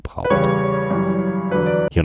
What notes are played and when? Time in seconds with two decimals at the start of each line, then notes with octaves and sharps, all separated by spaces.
0.24 B4
0.30 E2 C#3 G3 C#5
0.91 F#2 E3 G3
1.51 E2 D3 F#3 B4
1.66 D5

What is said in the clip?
braucht. Hier